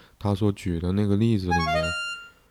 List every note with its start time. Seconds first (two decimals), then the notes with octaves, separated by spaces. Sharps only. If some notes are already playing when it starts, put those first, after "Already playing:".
1.51 G#5
1.59 C#6
1.67 F5
1.75 D#5
1.83 F6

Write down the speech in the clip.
他所举的那个例子里面，